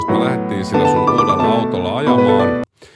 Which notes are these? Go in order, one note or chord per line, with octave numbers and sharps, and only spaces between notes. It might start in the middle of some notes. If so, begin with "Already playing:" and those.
Already playing: B5
A2 F#3 B3
D3 B3 A5
A5
B5
D6
D6
D6
B2 A3 A5
B2 B3 B5
B4
A4
D5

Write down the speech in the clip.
Sitten me lähdettiin sillä sun uudella autolla ajamaan.